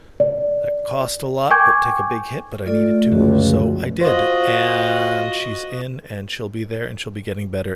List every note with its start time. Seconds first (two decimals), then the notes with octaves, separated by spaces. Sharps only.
0.20 D5
1.50 G5 G#5 C#6 D6 G6 G#6
2.66 A3 F4 A4 D5
3.12 C#2 F#2 D3 F3 F#4
4.01 F4 F#4 C5 D#5